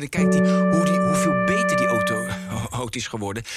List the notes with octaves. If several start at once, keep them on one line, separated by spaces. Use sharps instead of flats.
F#3 A4 D5